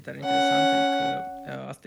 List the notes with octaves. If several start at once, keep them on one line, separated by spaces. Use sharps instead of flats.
C#4 F#5